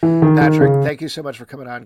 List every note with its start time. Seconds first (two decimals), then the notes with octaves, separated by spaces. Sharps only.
0.03 E3
0.22 D#3
0.41 D#3
0.61 C#3